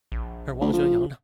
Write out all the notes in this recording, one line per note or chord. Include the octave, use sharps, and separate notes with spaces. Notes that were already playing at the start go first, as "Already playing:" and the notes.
A#1
D2
F3